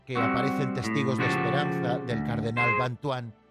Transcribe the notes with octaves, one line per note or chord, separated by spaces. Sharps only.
G3 C4 F#4
A2
C#3 F3 F#4 G4 A4
D2
G#4 C5